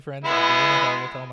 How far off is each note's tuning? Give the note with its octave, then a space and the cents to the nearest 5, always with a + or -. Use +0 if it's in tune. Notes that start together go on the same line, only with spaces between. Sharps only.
G#3 +0 B3 +0 E4 +25